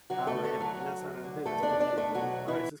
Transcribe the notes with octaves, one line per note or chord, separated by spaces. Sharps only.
D3 F#3 F#4
A3 A4
D3
A3 A4
D2
F#3 F#4
D2
D2
D3
E2 A3 A4
D4 D5
E2
D4 D5
E2
A3 A4
B2 F#3 F#4
E2
E3 E4